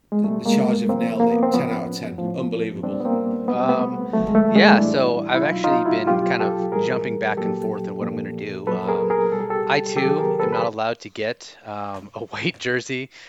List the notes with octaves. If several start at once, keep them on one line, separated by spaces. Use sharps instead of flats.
G#3
B2 G3 A3
G#3 A#3
C3 F3 A#3 C4
A#3
B3
C4
A2 F3 B3 C#4
A2 F3
A#2 G3 C4 D4
B3
A#3 C4
B2 G3 B3
C4
A3 B3
C3 D#3 F#3 A3
G#3
A3
G#3 A#3
A2 E3 G3 D4 E4
E4
B2 F#3 D#4 F4
D#4 F4
E4 F#4
B2 F#3 F4 G4
G4 A4
A2 E3 G3 G#4 A#4
A#2 F#3 G4 A4
A#2 F3
A#2 F#3 A4 B4
G#4 A#4
G#4 A#4
B2 G3 A4
G#4
G4 A4
C3 D#3 F#3 G4 A4
G#4 A#4
A4 B4
B4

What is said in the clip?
the, the Charge have nailed it. 10 out of 10. Unbelievable. Um, yeah, so I've actually been kind of jumping back and forth on what I'm going to do. Um, I too am not allowed to get um, a white jersey